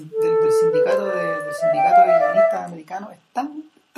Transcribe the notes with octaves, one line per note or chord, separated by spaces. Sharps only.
A4
B4
C5
D5
E5
G5
F5
E5
D5
E5